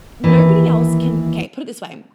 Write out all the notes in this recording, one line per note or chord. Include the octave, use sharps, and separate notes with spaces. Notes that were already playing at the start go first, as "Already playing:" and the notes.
D#2 E3